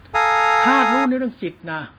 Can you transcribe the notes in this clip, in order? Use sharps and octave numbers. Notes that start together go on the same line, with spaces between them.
A4 F5 G#5 A#5 D#6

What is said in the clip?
ธาตุรู้ในเรื่องจิตนะ